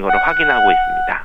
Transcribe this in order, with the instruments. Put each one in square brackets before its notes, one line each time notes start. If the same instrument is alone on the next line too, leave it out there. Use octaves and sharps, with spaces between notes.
[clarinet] F#5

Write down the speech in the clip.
거를 확인하고 있습니다.